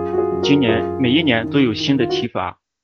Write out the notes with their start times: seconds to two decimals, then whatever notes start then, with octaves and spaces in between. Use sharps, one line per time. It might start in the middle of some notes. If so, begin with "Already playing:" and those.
Already playing: F#2 F4 G#4
0.13 F#4
0.18 F4 G#4
0.31 F#2
0.43 F#4 A#4
0.64 A#4
0.68 F#2 F4 G#4
1.05 D#3
1.43 D#3
1.80 D#3
2.00 F4
2.09 F#4